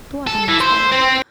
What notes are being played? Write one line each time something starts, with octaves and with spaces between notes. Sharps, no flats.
A4
E3
C5
C4